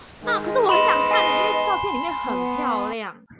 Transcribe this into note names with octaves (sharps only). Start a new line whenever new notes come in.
D#3 G#3
G#2 B3 D#5 B5 C6 E7
G#5 C7 G7
B3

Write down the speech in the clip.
那可是我很想看的，因为照片里面很漂亮。